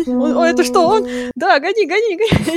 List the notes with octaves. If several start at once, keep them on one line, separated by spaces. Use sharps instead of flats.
B3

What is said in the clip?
О, это что, он? Да, гони, гони, гони.